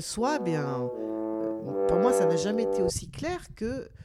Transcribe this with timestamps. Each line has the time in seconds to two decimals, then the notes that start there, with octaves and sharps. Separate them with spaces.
0.19 B2
0.92 A2
1.65 G2
2.39 G2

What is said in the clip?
soit bien. pour moi, ça n'a jamais été aussi clair que